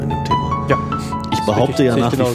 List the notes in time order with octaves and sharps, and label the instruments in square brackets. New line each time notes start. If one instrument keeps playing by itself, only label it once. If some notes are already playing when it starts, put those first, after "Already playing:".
Already playing: [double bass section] F#1 E2 C#3 F#3 A3
[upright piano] A5
B5
C#6
C#6
E6
B5
A5
[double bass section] E2 E3 C#4 [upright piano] F#5
[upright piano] E5
C#5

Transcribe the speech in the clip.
in dem Thema. Ja. Ich behaupte ich- ja nach wie genauso.